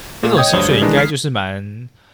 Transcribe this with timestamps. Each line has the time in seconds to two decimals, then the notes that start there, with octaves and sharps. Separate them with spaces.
0.23 A#2 A3
0.37 C#5 D#5 G5 D#6 G6 G#6
0.53 D2 G2 C5 C#5
0.69 C#3 G3
0.81 D#3 E3 G#3 D4 D#4
0.97 F6 B6 C7